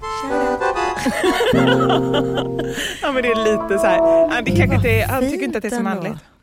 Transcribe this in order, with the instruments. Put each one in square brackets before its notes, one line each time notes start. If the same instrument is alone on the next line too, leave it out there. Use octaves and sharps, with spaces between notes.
[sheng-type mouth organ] A4 C6
B3 D4 G4 B4
F#4 G4 B4 C5 A5
F4 F#4 G#4 A5 B5 D#6
G#5
A#3 F#4 B5 C#6 F6
[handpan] C3 F3 A#3 C4 G4 A#4
[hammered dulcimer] A2
C#5
D5
E4
F#3
E3
[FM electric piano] G#1 G2 F3